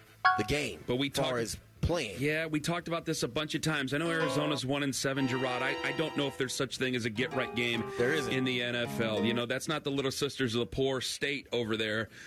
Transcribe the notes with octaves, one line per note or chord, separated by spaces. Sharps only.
F#5 C#6 F6 F#6 G#6
C#4
E3 C#4 C5
E4 F4 B4 G5 A#5
A2 D#3
A#3 G4 G#4
C3 D#3 G#3 G4
A#2 F#3 G3
C#3 G#3
G#3 F4 A#4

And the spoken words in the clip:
the game. But we talk as playing. Yeah, we talked about this a bunch of times. I know Arizona's one and seven, Gerard. I, I don't know if there's such thing as a get right game there isn't. in the NFL. You know, that's not the little sisters of the poor state over there.